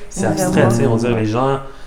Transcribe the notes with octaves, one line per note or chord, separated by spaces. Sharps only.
G3
D#3
C3
A#2